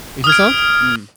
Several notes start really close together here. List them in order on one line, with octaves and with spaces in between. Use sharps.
D#6 F6 G#6 D7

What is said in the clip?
Ikke sant? Mm.